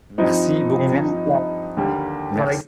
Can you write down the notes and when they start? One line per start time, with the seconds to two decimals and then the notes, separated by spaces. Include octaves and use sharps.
0.18 G2 F3 C4 D#4
1.77 D#2 D3 G3 A#3